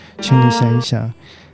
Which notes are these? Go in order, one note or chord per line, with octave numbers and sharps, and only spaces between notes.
G3
A3 A#3
A3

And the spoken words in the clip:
请你想一想，